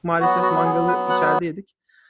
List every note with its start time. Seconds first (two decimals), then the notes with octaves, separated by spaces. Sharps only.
0.20 F#3 B3 F#4
0.42 F#4
0.65 G#4
0.87 B4
1.10 F#5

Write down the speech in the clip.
Maalesef mangalı içeride yedik.